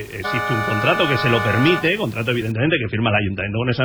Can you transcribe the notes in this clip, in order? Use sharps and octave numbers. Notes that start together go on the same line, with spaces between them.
G#3 D5 F#5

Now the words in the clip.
existe un contrato que se lo permite, contrato evidentemente que firma el ayuntamiento con esa